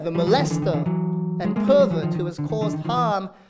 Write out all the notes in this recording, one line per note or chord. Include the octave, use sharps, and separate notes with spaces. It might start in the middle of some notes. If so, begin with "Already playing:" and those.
F3 G3
E3 F#3
D#3 F3
D3 E3
D#3
D3 E3
E3 F#3
F#3 G#3
G#3 A#3
G3 A3
F#3 G#3
E3 F#3
D#3 F3
D#3
D3
D#3
D3 E3
D#3
D#3 F3
E3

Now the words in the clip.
the molester, and pervert who has caused harm